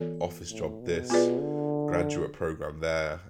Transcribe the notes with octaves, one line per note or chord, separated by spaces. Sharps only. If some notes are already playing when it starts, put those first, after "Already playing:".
Already playing: E3 B3 F4 A4 D5
A2
B2
B3 F4 G#4 B4 D5
D3